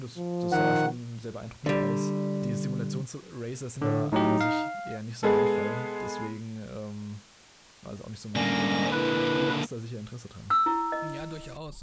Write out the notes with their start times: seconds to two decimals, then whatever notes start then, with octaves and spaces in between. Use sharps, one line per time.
0.17 F3
0.52 D#3 F#5
1.66 D3 G3
3.82 A2 D3
4.12 A2 F#3 D#4 G4
4.41 F5
5.23 G#3 B3 G#4 A4
8.36 D3 G3 A#3 C#4 A#6
8.93 E4 B4
10.50 E6
10.66 E4
10.92 D#5